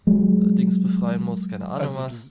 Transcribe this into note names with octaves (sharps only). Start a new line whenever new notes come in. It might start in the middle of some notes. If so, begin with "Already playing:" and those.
F#3 G#3